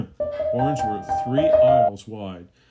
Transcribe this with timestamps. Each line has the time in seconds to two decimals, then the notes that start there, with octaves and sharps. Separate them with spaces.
0.20 D5
0.39 D#5
0.59 G5
0.79 G5
1.09 G5
1.37 D#5
1.53 D#5
1.68 F5